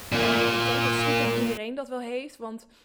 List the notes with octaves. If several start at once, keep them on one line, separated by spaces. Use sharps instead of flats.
A#2 A#3